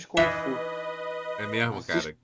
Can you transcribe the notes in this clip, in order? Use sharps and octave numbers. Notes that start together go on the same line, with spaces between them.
E3 D4 D#4 B4 D#5 E5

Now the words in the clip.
de Kung Fu. É mesmo, Assisto cara.